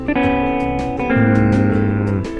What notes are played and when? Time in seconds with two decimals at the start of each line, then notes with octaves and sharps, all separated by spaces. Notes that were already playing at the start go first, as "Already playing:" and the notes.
0.08 D4
0.16 B3 C#4
0.99 B3
1.10 A#3 C4